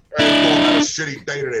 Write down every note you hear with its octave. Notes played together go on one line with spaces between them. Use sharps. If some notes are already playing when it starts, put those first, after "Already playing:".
D4 E4